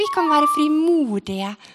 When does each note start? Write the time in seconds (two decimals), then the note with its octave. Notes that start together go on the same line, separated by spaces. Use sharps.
0.05 C#6
0.16 A#5
0.26 D6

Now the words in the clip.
vi kan være frimodige